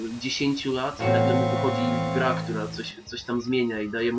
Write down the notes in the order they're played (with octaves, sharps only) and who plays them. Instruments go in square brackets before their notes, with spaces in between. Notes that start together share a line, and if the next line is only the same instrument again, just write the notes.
[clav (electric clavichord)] A2 F#4 C#5 [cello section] E3 [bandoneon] C4 F5 C#6